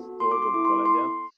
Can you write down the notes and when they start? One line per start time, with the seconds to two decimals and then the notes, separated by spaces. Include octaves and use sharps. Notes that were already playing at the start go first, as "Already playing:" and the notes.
Already playing: B3 F#4 A4
0.20 C6
0.32 D6
0.42 C6
0.52 B3 E4 A4 D6
0.65 C6
0.85 C6